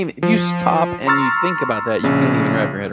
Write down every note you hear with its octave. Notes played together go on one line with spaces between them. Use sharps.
F3
A#5 C6 C#6 E6 F6 A6
A#1 C#3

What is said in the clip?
even if you stop and you think about that, you can't even wrap your head